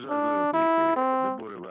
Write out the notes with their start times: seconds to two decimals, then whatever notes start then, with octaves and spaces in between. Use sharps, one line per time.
0.10 D4
0.54 E4
0.96 C4